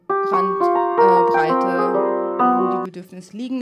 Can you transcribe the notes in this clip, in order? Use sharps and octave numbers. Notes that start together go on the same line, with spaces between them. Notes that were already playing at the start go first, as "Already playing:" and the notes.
G4
C#6
F4
A#5
A#4
A#5
G5
C4
G#4
G3
B3
F#4